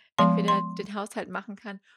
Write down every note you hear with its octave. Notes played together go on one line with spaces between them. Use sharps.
F3 G#3 B3 C6
C6